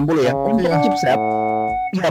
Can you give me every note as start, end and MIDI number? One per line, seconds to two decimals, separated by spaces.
0.23 0.59 49
0.71 0.94 62
0.71 1.87 78
1.09 1.71 45